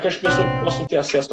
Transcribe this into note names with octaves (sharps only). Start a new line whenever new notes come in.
A#1 C3 B3 C4 D4 C#5 D6 F#6